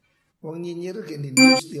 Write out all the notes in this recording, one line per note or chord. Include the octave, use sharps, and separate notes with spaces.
C4 D7